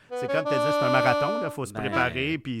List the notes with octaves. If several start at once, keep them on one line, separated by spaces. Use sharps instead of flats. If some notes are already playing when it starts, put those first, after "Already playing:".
B3
C#4
D4
E4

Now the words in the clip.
C'est comme tu as dit, c'est un marathon, là, il faut se Ben, préparer, puis